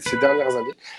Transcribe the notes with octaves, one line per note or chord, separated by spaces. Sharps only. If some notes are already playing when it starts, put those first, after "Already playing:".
B4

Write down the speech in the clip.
Ces dernières années.